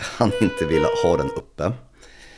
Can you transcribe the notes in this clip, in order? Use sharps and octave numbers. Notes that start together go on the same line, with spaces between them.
B4
A#4